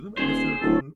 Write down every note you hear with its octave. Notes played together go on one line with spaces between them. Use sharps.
D#1 G#4 C5
D1 A4